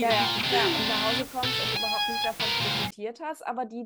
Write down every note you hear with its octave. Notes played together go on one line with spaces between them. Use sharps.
A#2
C3 D4
B2 A4
G#5
B3 A#4
C#2 A#2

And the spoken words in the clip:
Ja, ja, ja, und nach Hause kommst und überhaupt nicht davon profitiert hast, aber die